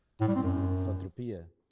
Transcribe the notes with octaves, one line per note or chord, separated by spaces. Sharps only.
A2
G3
C4
F#2